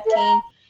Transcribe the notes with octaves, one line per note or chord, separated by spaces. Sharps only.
A4
E5
A#5